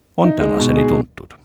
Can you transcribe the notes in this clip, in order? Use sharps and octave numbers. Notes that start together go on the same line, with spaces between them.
D#4
G#3
B2
G#4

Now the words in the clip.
on tänaseni tuntud.